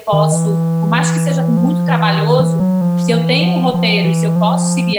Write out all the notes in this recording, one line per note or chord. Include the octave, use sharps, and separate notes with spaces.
D#3
E3
F3
E3
D#3
E3
F#3
F3
E3
F3
F3
E3
F3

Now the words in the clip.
posso, por mais que seja muito trabalhoso, se eu tenho um roteiro, se eu posso seguir